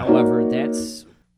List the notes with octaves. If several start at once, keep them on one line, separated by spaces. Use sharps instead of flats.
A#3 D#4 F#4 C#5 D5